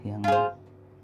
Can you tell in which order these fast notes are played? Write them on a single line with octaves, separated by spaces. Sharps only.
F4 G#4 C5